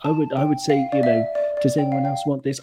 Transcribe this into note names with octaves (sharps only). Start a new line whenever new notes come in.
A5
G5
F5
D5
E5
D5
D5
G5
F5
G5